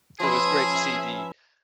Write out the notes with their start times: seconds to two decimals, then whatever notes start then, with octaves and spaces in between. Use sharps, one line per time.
0.20 F3 C#4 G#4 B4 E5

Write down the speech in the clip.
it was great to see the